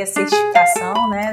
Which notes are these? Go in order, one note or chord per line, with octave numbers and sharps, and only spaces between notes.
D4
G#4
F5
A4
B5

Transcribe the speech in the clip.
a certificação, né?